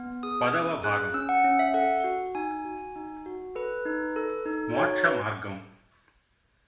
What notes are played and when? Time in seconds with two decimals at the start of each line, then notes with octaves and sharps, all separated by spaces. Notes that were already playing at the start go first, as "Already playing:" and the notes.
Already playing: B3
0.23 G#4 D#6
0.54 C#4 E6
0.83 G#4 F#6
1.14 C#4 E6
1.29 F#5
1.44 C#4
1.59 E5
1.74 A4 F#5
2.04 F#4
2.35 D#4 G#5
2.65 F#4
2.96 D#4
3.26 F#4
3.55 A4 B4
3.85 D#4
4.16 A4
4.46 D#4
4.77 F#4 C#5
5.06 F#4 B4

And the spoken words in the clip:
పదవ భాగం మోక్ష మార్గం